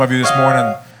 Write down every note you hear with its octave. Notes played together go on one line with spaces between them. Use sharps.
F#4 C#5 D#5 F5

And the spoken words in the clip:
of you this morning,